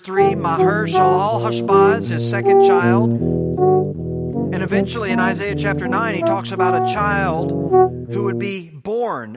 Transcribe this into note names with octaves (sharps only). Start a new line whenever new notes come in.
F#2 C#3 E3 G4
G2 E3 F#4
G2 D3 F#4
A#2
G2 E3 G4
A#2
A#2 G4
A#2
E2 B2
G2 D3 F#4
E2 B2
F#2 C#3 E3 A#3
E2 B2 G3
G2 E3 A#3
E2 D3
G2 E3 B3
A#2 E4
A#2 F#4
E2 D3
F#2 C#3 E3
E2 B2 F#4
A#2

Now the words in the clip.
3, Maher Shalal Hashbaz, his second child. And eventually in Isaiah chapter 9, he talks about a child who would be born